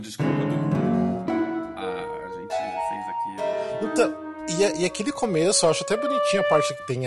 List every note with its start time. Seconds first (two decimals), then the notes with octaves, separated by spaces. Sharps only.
0.20 D3 E3 G#3 A#3 C4 C#4
0.71 F#2 A#2
1.28 E4 F#5
1.80 A#4
2.50 E5 F#5 G#5 A5
2.76 A#5
3.38 G3 A3 D#5
3.80 D#4
4.23 D#4
4.89 C#5
5.92 D5